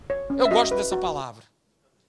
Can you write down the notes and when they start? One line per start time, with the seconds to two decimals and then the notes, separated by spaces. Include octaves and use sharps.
0.10 C#5
0.30 C#4
0.45 E5
0.51 F#4 D#5
0.71 B4
0.92 F#4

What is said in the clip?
Eu gosto dessa palavra.